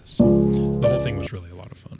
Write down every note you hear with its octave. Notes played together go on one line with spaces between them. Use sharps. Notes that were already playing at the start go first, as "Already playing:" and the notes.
C#2 C#3 F3 G#3 D5
D5